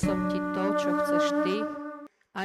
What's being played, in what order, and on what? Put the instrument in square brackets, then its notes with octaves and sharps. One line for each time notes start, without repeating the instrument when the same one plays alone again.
[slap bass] F#3 [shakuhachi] D4